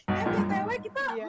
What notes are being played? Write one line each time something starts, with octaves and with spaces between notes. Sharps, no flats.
B1 B2
A#1 A#2
F#2
G#2